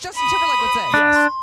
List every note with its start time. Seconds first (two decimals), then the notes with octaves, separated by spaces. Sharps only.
0.15 B5 D#6
0.94 D4